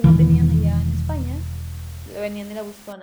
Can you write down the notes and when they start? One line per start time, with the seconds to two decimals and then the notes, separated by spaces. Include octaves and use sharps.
0.04 E1 C3 D#3 E3